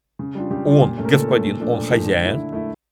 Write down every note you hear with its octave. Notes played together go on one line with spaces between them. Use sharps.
C#3
G3 D4 F4
C#3 G4
G3 D4 F4
A#2
A3 C#4
A#4
A#2 A4
A3 C#4
A#2
F3 A3 D4
A#2
F3 A3 D4
D3
A3 E4
D3
A3 E4